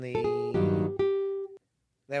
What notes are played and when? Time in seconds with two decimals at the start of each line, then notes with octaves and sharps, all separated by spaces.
0.15 A4
0.24 G#4
0.54 G2 D#3 F#3 A#3 D#4 G4
0.99 G4